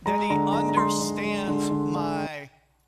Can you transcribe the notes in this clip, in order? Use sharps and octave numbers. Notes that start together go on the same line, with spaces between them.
G#3 A#5
D3 A#5
G#3 A#5
A#5
G#3 C6
D3
G#3
D3
D3
D3